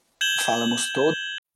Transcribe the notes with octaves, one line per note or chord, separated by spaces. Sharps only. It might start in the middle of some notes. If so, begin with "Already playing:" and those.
G6 G#6 E7 F#7 G7